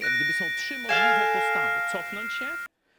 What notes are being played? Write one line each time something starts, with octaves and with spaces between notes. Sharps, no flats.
F#6 A#6 D7
A4 F5 G#5 F6 C7 E7